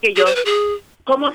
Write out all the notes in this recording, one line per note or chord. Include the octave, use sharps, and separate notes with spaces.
G#4
C5
B4
G#4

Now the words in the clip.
que yo cómo